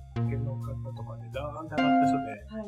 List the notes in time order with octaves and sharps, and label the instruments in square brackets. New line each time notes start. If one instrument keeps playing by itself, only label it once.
[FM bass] A#2
[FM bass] C4 [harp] F5